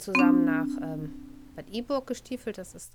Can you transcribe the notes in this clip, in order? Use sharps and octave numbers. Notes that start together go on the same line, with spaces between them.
C4 D4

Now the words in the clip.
zusammen nach ähm, Bad Iburg gestiefelt. Das ist